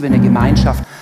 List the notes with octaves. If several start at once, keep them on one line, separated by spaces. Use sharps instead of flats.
B2 G3 A#3 D4
C2 A#2 G3